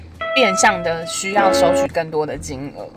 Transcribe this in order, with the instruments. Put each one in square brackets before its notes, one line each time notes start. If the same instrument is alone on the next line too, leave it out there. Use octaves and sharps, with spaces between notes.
[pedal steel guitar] E5
[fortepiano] A3 F4 [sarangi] C#4